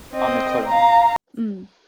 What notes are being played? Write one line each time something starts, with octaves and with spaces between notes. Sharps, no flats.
C4 D#5
F5 A#5